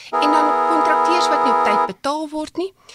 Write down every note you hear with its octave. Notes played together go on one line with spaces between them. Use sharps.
B3 E4 G#4 A#4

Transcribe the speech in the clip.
en dan kontrakteurs wat nie op tyd betaal word nie